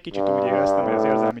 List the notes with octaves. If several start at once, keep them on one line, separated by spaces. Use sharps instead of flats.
G2
G2
A2